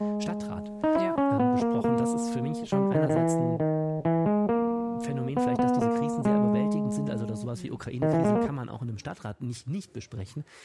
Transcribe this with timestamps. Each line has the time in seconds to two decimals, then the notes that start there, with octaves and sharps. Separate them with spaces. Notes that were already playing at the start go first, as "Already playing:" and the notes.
Already playing: G#3
0.84 D#4
0.95 E4
1.18 C#4
1.40 B3
1.61 A#3
1.84 A#3
2.72 G3
2.95 D#3
3.09 D#3
3.16 E3
3.60 D#3
4.05 E3
4.26 G#3
4.49 A#3
5.37 B3
5.59 B3
5.81 A#3
6.25 G#3
8.02 D#3
8.13 E3
8.24 G#3
8.35 A#3